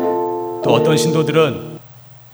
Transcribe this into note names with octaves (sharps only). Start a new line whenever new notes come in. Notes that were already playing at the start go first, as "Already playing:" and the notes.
Already playing: C4 F4 A4 D#5
D#3 A#3 F4 A4 D#5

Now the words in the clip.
또 어떤 신도들은